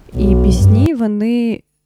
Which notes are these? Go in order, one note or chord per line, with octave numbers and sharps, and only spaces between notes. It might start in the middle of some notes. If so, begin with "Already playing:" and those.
B1
G2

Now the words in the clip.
і пісні, вони